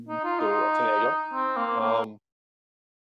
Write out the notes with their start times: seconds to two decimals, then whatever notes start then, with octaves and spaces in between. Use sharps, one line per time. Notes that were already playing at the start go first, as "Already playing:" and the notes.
0.09 D#4
0.24 F4
0.40 D#4
1.34 C4
1.57 A#3
1.81 A#3